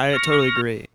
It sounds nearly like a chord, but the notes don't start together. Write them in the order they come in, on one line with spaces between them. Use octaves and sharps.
A#6 F6 C#6